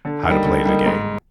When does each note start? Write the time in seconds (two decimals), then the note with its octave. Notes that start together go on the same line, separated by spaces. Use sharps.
0.05 D3
0.25 G3 A#3 D#4
0.45 D3
0.65 G3 A#3 D#4
0.86 G#2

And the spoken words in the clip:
How to Play the Game.